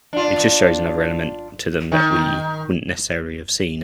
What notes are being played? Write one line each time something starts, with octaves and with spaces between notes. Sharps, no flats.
D4 F4
D#3